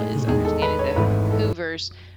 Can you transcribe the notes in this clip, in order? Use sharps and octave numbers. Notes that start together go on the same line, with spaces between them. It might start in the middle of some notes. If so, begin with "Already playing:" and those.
Already playing: A2 G#3 D#4 G#4
E2 D#3 G#3 D#4 G#4
A4
B4
C#5
G#1 G#2 E3 A3 E4 B4
A4